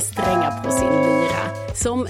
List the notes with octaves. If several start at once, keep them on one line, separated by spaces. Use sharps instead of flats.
A#3 C4 E4 G#5
C4 E4 C#5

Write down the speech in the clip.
strängar på sin lyra. Som